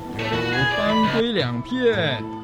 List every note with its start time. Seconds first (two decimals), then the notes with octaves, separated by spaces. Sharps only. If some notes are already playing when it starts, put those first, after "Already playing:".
0.19 A3
0.33 F#4
0.53 G#4
0.72 D5
0.90 B5
1.04 C#2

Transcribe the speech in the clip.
有当归两片，